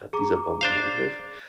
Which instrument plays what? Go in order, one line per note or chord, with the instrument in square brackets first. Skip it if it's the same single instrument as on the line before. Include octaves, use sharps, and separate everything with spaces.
[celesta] G#4 A#5 D6
[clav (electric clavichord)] D4 C5 F5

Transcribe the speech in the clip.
hat, dieser Bombenangriff.